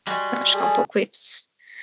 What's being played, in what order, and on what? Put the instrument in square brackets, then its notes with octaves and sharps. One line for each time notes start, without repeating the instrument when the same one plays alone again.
[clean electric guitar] G3 G#3 F#4
[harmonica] G#4 A4